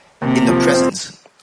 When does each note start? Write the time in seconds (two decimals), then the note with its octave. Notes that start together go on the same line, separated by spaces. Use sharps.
0.22 D#2 C3
0.48 F3
0.74 C4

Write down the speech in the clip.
in the presence